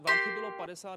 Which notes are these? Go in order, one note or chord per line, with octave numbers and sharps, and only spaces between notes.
A#3 G4 C6